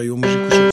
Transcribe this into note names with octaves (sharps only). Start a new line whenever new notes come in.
G3
G3